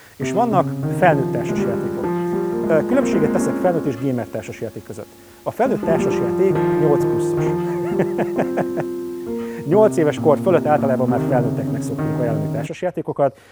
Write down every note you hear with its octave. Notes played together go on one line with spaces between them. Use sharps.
C3
C#3
D#3
F3
G#3
G3
F3
G3
A#3
G#3
C4
A#3
G#3
A#3
C#4
G#3
F3
G3
G3
F3
D#3
F3
D#3
D#3
F3
G3
C4
A#3
C3
A#2
C3
A#2
C3
D#3
C#3
C3
C#3
D#3
D#3